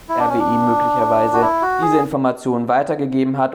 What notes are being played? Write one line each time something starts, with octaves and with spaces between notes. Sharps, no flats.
E4
D4
C#4
D4
F#4
E4
F#4
G#4